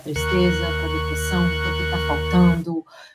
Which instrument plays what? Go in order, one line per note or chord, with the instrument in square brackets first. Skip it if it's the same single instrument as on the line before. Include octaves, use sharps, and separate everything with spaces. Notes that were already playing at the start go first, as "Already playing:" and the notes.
[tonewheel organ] D#2 A#4 C#6 F#6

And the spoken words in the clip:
tristeza, para a depressão, para o que está faltando,